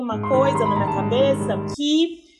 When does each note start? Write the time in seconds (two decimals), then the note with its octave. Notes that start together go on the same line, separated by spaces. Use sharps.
0.11 G#2
0.23 C6
0.33 D#3 B5
0.44 A#5
0.55 G3 C6
0.65 B5
0.76 A#1 A#5
0.87 A5
0.98 G#2
1.20 D#3
1.41 G3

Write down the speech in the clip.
uma coisa na minha cabeça que